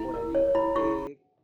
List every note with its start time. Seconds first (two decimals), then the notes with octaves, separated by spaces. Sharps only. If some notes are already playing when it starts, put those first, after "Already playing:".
Already playing: E4
0.14 A#4
0.35 C#5
0.55 E4 B5
0.76 E4 C#6